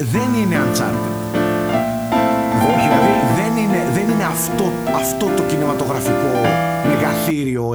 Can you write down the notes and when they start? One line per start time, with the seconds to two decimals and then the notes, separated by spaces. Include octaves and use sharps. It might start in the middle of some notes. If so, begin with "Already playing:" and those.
0.15 A2
0.54 F3 A3 D4
0.94 A2
1.34 F3 A3 D4
1.69 F5
1.73 A#2 E5 G5
2.12 A3 C4 E4 F5 A5
2.52 A#2 A5
2.61 G5
2.70 F5
2.79 E5 G5
2.90 A3 C4 E4 A5
3.02 G5
3.12 F5 A5
3.30 E3
3.69 A#3 F4
4.09 E3
4.48 A#3 F4
4.87 C3 E5 G5
5.26 G3 D4 F4
5.66 C3
6.05 G3 D4 F4
6.35 G5
6.44 E3 D5 F5
6.84 A3 D4 F4